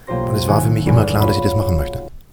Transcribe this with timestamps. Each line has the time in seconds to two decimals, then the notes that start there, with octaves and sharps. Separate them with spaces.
0.07 B1 A#3 F4 G4 C5 A#6
0.47 D#3 E4 G#5 F#6 C#7 D#7
0.86 G1 E2 G#3 G#5 F6
1.21 F4 C#5 F#5 B5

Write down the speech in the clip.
Und es war für mich immer klar, dass ich das machen möchte.